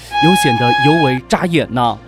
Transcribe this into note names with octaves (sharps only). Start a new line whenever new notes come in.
G#5
G#5